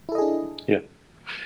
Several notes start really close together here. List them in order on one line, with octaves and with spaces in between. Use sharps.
E4 A4 D#5 G#4 D4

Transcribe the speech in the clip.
Yeah.